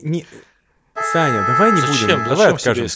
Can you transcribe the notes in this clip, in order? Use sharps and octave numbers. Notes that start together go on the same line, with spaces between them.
G#4 A4 E5